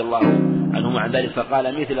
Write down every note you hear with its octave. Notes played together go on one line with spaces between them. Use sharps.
D#3 F#3 C4 D4 D#4